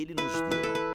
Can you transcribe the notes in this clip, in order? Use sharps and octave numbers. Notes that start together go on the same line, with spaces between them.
E4 B4
E3
E4 B4
A4
E4
B4